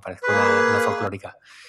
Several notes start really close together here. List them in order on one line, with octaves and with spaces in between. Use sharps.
B4 G#4 A#3